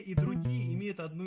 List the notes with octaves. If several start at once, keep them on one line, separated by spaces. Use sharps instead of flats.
D3
B3
E3
B2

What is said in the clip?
и другие имеют одну